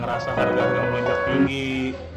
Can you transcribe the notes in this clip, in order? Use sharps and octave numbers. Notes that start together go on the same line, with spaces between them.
C#5
G#2 F#3 B4 D#5
C#5
B4
C#5
C#3 F#3